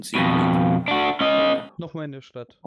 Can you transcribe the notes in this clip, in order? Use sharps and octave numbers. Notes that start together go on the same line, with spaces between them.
F2 B2
D4 F#4
C#4 D#5